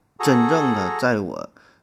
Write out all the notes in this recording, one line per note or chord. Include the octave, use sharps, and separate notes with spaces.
F#4 G#4 A4 A#5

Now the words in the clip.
真正的在我